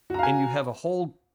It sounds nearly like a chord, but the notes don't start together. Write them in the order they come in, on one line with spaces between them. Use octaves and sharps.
F#4 A#5 F5 G#5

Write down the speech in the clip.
and you have a whole